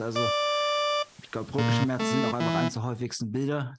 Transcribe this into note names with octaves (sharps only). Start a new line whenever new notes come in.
D5
A#2
A3
E3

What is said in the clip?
Also ich glaube, Rückenschmerzen sind auch einfach eines der häufigsten Bilder.